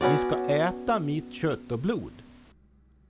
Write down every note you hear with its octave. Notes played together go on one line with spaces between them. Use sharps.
B3 C#4 F#4 D5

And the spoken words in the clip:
ni ska äta mitt kött och blod.